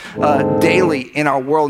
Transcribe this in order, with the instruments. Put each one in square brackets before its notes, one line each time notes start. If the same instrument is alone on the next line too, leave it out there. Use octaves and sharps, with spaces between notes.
[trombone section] D#2 G#2 D3 G#3 C4 A4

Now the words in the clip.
uh, daily in our world.